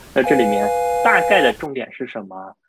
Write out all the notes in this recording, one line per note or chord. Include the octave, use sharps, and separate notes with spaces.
B4 F5 G#5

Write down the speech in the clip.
那这里面大概的重点是什么？